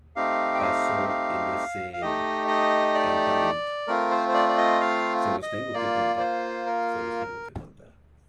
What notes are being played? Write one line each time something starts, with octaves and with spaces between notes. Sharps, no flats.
A3 C4 D#4 G4 F5
G5
F5
F5
F5
A3 D#4 G4 D#5
D#5
D5
A3 C4 F4 A#4
C5
C5
D5
D5
D#5
F5
D#5
A#3 F4 D5
C5
A#4